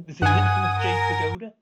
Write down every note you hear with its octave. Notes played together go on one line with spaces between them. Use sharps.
G2 F#5 G#5 D#6
A#4